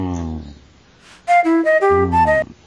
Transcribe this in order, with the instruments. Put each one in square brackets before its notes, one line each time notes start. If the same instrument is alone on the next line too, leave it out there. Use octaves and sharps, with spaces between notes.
[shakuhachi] F5
E4
D#5
G4
A5
D#5